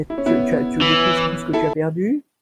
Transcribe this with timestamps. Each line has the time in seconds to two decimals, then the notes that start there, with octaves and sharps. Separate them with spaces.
0.10 E4
0.18 C#4
0.26 B3 E4
0.81 E3
1.53 E4 A4